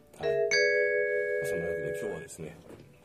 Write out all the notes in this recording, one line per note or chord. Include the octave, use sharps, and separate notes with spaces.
G#4 A#4 E5
G#4 B4 D5 G#6 C#7